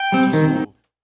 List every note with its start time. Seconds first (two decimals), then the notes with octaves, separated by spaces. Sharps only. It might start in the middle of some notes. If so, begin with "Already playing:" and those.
Already playing: G5
0.12 G3 C4
0.33 D#3